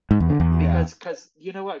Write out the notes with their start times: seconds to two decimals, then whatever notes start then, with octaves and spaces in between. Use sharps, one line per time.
0.11 G#2
0.20 E2
0.30 D3
0.40 E2